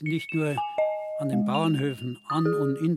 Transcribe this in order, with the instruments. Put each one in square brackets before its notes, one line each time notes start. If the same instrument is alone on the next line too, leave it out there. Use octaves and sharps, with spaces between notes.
[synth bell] C#7
E7
G#5
D#5
G#3
F7
D#6
G#4